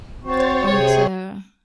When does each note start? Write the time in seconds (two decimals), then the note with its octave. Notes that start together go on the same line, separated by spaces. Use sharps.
0.23 C4 F#4 C5 C#5 A6
0.68 C3 G#4 C#5 G5